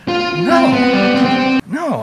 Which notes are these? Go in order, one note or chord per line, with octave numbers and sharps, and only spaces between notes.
F4
C4
B3
G3
B3
C4
C4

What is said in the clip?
no, no.